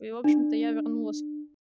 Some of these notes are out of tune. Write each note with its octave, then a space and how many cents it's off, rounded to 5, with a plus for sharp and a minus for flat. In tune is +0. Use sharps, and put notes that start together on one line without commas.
D4 +30